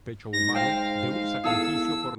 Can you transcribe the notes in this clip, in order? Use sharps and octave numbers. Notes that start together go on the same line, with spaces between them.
G#2 A#6
C5 F5 G5
E2 G#4 A4 F5 E6